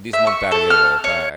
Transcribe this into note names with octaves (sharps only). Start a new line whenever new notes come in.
E5
C#6
A4
F6
C#5